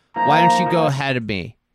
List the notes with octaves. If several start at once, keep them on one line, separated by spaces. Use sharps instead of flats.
F3 A#3 D#4 A#5
F3 A#3 D#4